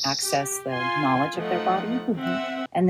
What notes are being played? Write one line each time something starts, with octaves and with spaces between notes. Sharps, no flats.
G4
F4 G#5 C6
F3 A3 D#4 F#5
C4 E5 F#5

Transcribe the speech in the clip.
access the knowledge of their body. Mm-hmm. And